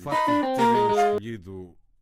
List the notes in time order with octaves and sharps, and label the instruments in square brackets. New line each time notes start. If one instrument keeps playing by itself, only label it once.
[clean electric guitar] D#4 [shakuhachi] B5
[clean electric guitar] D4
C4
[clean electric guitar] A#3 [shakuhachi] A#5
[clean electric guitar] G#3
G#3
[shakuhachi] F5